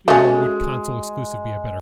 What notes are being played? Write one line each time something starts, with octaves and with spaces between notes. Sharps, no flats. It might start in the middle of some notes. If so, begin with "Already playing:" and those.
G#3 A3 C#4 F#4